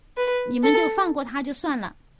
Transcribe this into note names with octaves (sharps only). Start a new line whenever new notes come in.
B4
A4